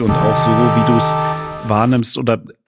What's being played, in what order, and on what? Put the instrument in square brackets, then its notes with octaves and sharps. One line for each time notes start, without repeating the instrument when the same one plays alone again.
[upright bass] C3 D#3 [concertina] D#4 G4 A4